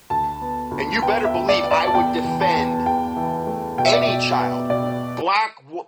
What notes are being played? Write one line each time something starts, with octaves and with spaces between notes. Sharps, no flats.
D2 A5
B3
D2
B3 G5
E5
D2
D5
B3
D5
A5
E2 G5
E3
A5
E2
E2 G5
E3
A3
B2 G5
E5
D5
E5
B2
B3
B2 D5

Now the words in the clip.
And you better believe I would defend any child, black,